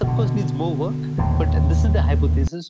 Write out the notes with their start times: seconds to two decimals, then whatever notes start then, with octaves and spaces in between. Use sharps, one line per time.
0.03 B2 D3
1.18 D#2 A2 D3